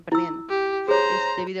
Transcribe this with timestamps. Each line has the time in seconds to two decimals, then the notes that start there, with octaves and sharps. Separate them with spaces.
0.12 E4 E6
0.49 G4
0.88 G#4 C5 C#5 A#5